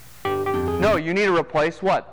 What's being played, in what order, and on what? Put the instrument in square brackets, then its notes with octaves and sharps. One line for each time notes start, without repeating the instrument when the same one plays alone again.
[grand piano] G1 [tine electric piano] G4
[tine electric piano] G4
[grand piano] F2
[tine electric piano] G#4
[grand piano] C#3